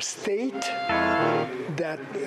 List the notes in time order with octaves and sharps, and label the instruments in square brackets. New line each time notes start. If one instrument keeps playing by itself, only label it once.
[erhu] F5
[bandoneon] F2 G#3 [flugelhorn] E4 [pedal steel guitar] A4 B4 C#5
[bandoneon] A#2 D#3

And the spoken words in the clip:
state that